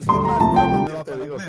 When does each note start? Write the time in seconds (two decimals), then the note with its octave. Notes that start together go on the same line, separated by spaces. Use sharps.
0.09 D2 D3 G3 C6
0.25 A#5
0.40 C2 C3 F3 A3 A5
0.56 G5
0.71 G3